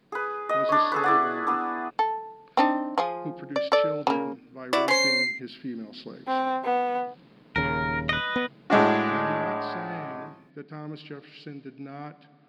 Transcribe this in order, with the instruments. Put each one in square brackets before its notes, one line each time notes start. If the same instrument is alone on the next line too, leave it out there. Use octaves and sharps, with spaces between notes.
[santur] G#4 B4
D#5 D#6
D4 C#5
G#4 A4 B4
E4 D5 F#5
B3 D4
[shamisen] A4
C4 D4 D#4
F3 F4 G#4
D5
A4 D5
C#3 A#3
[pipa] E4 F#4 D5
[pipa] C#4 C5 [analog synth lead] C7
[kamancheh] C4
B3
[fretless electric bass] D#1 D#2 C#3 [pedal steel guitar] A#4
[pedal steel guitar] B4 D#5
[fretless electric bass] B3
[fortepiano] A2 G#3 D4 F#4